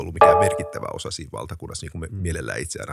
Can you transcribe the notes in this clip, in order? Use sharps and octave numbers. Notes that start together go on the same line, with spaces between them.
A4 D5 E5 G#5 D6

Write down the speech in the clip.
ollut mikään merkittävä osa siinä valtakunnassa, niin kuin me mm. mielellään itse aina